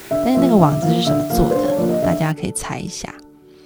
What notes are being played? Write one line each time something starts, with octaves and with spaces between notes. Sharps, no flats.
D3 E5
F3 A#3 E5
D3 E5
E5
F3 A#3 F5
D3 E5
F3 A#3 F5
D3 C5
C#5
F3 A#3 D5
D#5
D3 E5